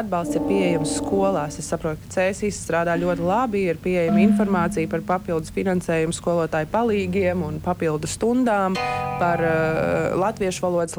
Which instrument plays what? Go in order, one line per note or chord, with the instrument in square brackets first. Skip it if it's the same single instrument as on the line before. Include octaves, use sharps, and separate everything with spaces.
[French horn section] A2 D#3 C#4 D4
[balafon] C#4
G#3
[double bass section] F#2
[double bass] F#1 [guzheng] B3 D#5 C6 [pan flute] G5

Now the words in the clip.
atbalsts ir pieejams skolās. Es saprotu, ka CSIS strādā ļoti labi, ir pieejama informācija par papildus finansējumu skolotāju palīgiem un papildus stundām, par uh, latviešu valodas,